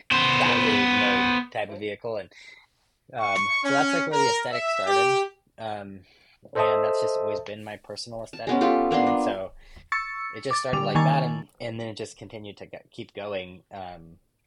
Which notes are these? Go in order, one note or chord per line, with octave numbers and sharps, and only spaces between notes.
B3 C5
C#6
C#4
A#4
E5
G4
A4 C5 D#5 E5 A5 D#6
A5
G#3 B3 C#4
F4 G4 A4 B4
A#3 B3 D4 C6
D4
C#6 E6 A6 C#7
D6 A6
D3 G3 D6 F7
D#3 A#3 G#5 C#6 A6